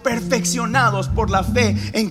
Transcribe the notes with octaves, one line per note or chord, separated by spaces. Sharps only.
F3
C3
C2 F2 G#2 E3
G2 G#3 A#3 B3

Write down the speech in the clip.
perfeccionados por la fe en